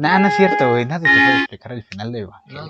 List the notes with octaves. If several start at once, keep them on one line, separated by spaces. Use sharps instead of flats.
G#4
C#4 F4 G#4 A#6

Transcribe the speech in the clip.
Nah, no es cierto, güey. Nadie te puede explicar el final de No, Evangelion.